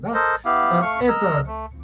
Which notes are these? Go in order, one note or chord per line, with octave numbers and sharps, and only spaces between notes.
A4 A#4 C5 D#5
B3 E4 G4 F5
A3 F5 C#6
A#4 D#5 A#5 E6
A3